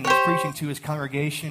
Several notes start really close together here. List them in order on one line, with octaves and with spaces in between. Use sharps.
C#5 G4 C5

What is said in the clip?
He was preaching to his congregation.